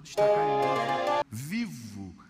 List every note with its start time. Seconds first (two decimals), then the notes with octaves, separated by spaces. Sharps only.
0.17 G#3 F4 G#4 D5
0.62 C4
0.76 A#3
0.89 C4
1.07 D4